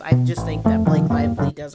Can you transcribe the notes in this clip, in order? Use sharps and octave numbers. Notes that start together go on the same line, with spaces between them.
B2
A1
D#1 F2 A3
G2 C3 D#3 F3
E1 E2 G2 A#3
F1 F#2 C#3